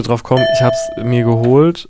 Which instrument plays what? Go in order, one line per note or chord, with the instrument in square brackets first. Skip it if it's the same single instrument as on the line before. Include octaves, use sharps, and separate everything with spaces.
[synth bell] E5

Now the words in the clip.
drauf kommen, ich habe es mir geholt,